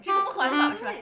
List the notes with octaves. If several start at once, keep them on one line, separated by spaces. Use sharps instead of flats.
G4
C4
D4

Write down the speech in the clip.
这个不环保是吧？